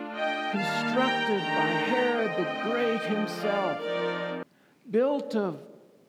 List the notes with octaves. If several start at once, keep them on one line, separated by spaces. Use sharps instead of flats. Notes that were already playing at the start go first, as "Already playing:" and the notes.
Already playing: A3 D4 F4
D#5 G5
D#3 G3 A#3 F5 A5
G5 A#5
D#3 A3 D4 G5 A#5
D3 A3 C4 D#5 G5
D3 F3 A3 D4
D5 F5
F3 C4 D#4 A#4 D5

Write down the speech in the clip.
constructed by Herod the Great himself, built of